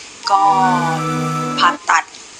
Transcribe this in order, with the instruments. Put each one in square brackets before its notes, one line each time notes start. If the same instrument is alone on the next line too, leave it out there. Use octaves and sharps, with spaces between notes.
[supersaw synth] D#3 B3 D6 [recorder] A#5
[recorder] F#6
E6
[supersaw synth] D4 E4 C#5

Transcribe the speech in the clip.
ก็ผ่าตัด